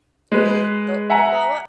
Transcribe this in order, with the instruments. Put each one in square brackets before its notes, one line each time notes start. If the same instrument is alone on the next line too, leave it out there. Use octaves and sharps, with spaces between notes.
[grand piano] G#3 B4
E5 F#5 G#5 A#5